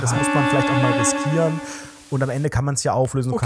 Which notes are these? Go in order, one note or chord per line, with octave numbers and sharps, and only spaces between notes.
C#4 D4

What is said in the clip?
Das Ah. muss man vielleicht auch mal riskieren. Und am Ende kann man es ja auflösen und Okay.